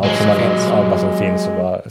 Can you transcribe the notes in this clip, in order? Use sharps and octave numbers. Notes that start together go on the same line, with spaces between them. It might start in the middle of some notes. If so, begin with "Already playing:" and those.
F#3 G#3